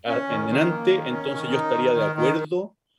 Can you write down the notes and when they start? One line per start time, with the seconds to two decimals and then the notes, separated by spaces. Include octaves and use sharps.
0.08 C#4
0.29 D#3
0.49 D#3
0.70 A#3
0.91 D#3
1.11 C#4
1.32 D#3
1.52 D#4
1.74 D#3
1.94 D#3
2.15 D#3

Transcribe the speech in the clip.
En, eh, delante, entonces yo estaría de acuerdo